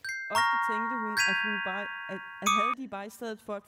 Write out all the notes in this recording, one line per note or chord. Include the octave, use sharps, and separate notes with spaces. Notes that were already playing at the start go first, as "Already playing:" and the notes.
G6 C7
A#5 C#6 F6 A#6
G6 G#6 B6 D#7 F7
D6 D#6 C#7 D#7